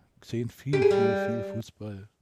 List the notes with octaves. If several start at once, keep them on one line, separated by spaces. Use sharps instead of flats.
G4
G#4
G3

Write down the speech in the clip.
gesehen, viel, viel, viel Fußball.